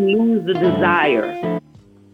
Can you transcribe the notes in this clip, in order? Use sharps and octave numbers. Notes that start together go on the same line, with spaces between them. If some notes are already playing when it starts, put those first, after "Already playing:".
Already playing: F4
F4
G2 D3 F3 A3 E4
F4
E4 G4
F4
D3 F3 A3 E4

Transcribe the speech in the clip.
lose the desire